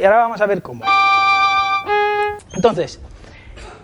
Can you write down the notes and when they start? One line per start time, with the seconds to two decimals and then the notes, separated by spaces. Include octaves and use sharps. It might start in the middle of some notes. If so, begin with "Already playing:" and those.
0.83 G5 D6
1.86 G#4